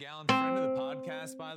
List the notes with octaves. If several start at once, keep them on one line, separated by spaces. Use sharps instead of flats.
C4